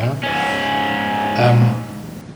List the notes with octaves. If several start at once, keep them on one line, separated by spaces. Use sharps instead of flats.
G#2 C#4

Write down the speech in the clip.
ja? Ähm,